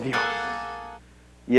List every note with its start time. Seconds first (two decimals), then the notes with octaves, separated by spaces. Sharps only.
0.13 A#3 G#4 A4 F#5 G#5 A5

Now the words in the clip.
Dios. Y